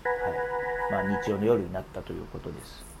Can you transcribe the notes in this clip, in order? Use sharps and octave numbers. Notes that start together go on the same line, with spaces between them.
B4 F#5 G#5 A#5 B5